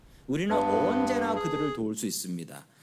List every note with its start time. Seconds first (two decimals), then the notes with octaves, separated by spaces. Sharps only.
0.50 G2 B3 B4 A5
1.36 G#4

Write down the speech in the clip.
우리는 언제나 그들을 도울 수 있습니다.